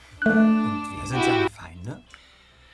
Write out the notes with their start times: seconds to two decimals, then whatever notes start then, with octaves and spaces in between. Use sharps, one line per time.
0.22 A3 D4 F#6
1.12 E4 F#4 G4